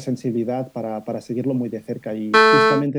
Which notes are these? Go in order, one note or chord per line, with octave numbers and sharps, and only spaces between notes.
A3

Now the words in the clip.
sensibilidad para, para seguirlo muy de cerca. Y justamente